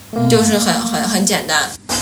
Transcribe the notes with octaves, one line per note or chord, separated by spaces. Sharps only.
A3 A#3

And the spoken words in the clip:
就是很很很简单。